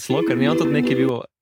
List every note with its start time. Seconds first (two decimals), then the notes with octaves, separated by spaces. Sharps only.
0.10 E4 G#4
0.28 B3
0.46 E4 G4 B4
0.65 B3
0.83 E4 G4 B4